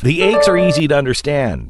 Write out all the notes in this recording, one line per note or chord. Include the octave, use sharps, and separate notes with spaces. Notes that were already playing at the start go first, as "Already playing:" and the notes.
A4
D5
D5
D5